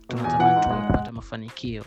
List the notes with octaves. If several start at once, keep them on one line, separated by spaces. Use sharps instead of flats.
B2
E2 G#5
E3 F#5
G#2
G#3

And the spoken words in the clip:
Tunatamani tuwahi kupata mafanikio.